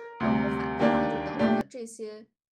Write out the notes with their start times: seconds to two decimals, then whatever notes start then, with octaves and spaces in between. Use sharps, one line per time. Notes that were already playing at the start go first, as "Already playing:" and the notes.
Already playing: A#4
0.20 D2 C3 G3
0.80 D#2 D#3 A#3 D4 G4
1.39 A#2 A3 D4 G4